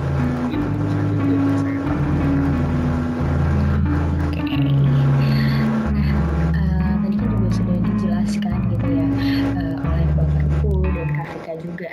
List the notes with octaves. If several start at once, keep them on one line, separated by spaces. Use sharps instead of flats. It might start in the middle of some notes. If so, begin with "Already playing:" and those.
Already playing: E1 E2 C#3
B3
G#1 F#2 D3 D4
C#4
F#1 E2 D3 D4
D4
B3
C#4
B3
E1 E2 C#3
G#3
D4
D4
D2 C#3 C#4
B3
B3
A3
A3
D2 D3 G#3
D3
E3
F#3
G#3
A1 A2
F#3
G#3
B1 A2
B3
C#4
C#4
D2 D3 E3
D3